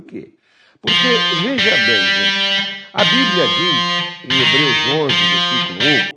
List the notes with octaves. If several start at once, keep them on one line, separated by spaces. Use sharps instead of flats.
F3
G3
F3
F3
D#3
F3
G3